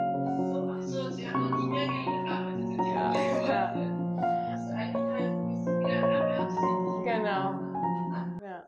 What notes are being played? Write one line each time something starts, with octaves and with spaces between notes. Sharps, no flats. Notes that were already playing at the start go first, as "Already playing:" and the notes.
Already playing: C#3 F#3 F5
C#3
F#5
F#3
F#3
C3
F#3
C3 C#6
C#6
C3
C6
C3
C#6
F#3 A#5
F#3
A#2
F#3 A#5
G#5
A#2
C#5
A#2
D#5
A#2 F5
F3
F3
F#5
F3 F5
A#2
A#2
A#2 C#5
F3
A#2
F3 C5
C#5
A#2
C#5
F3
D#5
F#3 A#5
A#5
F#3 C6
F#3
F#3 A#5
C#3
F#3
G#5
F3 A#5
F3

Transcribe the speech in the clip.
Das ist so absurd. Sie ja. haben noch nie mehr gearbeitet in ihrem ja. Leben. Ja. Das müsste eigentlich heißen, du bist wieder erwerbstätig. Genau. Ja.